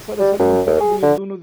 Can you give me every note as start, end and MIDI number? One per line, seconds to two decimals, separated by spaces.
0.19 0.32 55
0.39 0.61 42
0.67 0.81 39
0.81 0.95 68
1.03 1.13 50